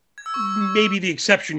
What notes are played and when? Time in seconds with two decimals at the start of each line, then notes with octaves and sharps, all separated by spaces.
0.18 G#6
0.26 E6
0.34 C#6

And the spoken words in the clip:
maybe the exception.